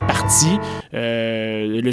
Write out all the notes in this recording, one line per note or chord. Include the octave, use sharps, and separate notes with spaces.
F#1 C#6
B5
F#1 A5
B5
A3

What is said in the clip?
partie. le